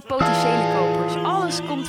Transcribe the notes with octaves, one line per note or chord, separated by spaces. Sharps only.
E3 F4 G#4 D5 F5 A5 E6